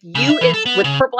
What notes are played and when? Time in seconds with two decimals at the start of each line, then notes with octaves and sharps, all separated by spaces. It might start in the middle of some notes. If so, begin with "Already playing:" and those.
0.15 C#3
0.29 E5
0.41 E3
0.54 A4
0.66 B3
0.84 C#3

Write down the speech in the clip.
you is with purple